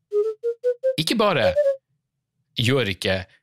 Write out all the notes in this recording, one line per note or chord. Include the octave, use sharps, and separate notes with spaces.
G#4
A4
A#4
B4
C5
C#5
D5
C#5